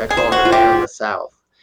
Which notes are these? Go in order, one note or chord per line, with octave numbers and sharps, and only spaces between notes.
G#4
C5
F#4
F4
G4